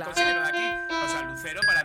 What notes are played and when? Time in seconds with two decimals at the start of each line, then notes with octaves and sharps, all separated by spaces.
0.16 F4 G6
0.53 F4
0.90 E4
1.62 G#6